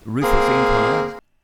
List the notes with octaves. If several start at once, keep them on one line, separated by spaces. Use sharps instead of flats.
A#3 C4 G#4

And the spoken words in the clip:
Ruthless Empire.